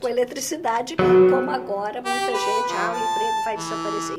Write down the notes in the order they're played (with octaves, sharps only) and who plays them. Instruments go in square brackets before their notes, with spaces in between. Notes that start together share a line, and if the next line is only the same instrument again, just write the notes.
[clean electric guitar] F#3 [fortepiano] B3 F#4
[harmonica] G4
B4
F3
A5
E3